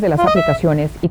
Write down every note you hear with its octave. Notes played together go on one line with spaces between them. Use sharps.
F4
D#5
E5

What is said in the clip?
de las aplicaciones y